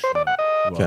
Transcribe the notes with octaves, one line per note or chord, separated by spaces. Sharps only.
C5
D5
F#5
D#5